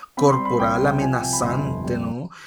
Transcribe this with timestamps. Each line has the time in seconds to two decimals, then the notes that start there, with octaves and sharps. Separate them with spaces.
0.17 C4 B5
0.31 C6
0.38 G3
0.45 B5
0.59 C2 G5
0.80 C3
0.89 G5
1.01 F3 G#5
1.13 G5
1.21 C3 G#5
1.33 B5
1.42 G1 C6
1.63 F2
1.84 G3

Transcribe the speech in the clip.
corporal amenazante, ¿no?